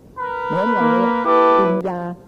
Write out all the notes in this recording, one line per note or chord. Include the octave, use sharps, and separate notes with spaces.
A#4 B4
A#3
E4 G4 A4 B4 D6